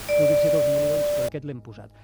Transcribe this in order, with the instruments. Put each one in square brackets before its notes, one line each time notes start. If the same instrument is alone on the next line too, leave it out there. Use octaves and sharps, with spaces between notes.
[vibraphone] D5